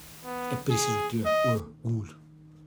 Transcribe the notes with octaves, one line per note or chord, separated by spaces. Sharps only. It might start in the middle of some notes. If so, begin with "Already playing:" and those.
B3
G#4
D#5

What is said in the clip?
É preciso ter orgulho